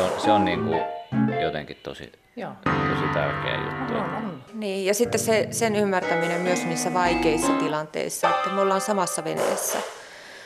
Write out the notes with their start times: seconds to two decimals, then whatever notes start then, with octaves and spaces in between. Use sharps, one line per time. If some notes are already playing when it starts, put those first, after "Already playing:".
0.24 D#4 G#5
0.52 A2 D#4 F#4 G4
0.72 A#4 D#5 F5 A5
1.12 C3 A3 C#4
1.28 A4 C5 F5
2.66 E2 G2 D3 C4 D#6
5.05 G2 A#2 D3
6.02 D#4 A#4 B4 E5 G#5 B6 C#7
6.45 D#3 A#3 B3 D4 C5 D#7
7.05 G#1 F3 E4 G#4 A5 A#5 C#7 E7
7.42 A#3 C4 C#4 D#4 A4 C#5 C6
8.23 C5 D5 G5 A5 D#6 E6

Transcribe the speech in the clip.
on, se on niinku jotenkin tosi, Joo. tosi tärkeä juttu. On, on, on. Niin, ja sitten se, sen ymmärtäminen myös niissä vaikeissa tilanteissa, että me ollaan samassa veneessä.